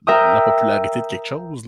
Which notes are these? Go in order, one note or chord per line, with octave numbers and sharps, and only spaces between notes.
A#4 E5 G5 D#6